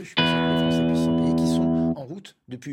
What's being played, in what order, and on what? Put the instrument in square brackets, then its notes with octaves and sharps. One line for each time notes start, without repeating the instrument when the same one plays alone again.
[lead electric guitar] E2 B4